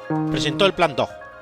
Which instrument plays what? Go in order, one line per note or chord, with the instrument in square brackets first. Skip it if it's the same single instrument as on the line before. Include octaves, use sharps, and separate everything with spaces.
[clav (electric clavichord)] D#3